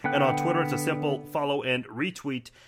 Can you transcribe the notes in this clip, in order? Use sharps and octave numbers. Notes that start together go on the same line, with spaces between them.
D3 B3 G5 F#6